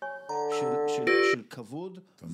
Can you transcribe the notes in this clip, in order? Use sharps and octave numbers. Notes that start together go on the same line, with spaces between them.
C#5 G#5 C#6
D3 A#5
E6
F4 G4 B4 D5 E6 A#6 D7